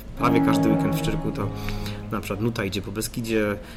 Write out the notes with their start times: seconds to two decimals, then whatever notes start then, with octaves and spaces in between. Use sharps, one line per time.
0.18 D#3 E3 C#4
1.38 G#2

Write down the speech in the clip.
prawie każdy weekend w Szczyrku, to na przykład Nuta Idzie po Beskidzie,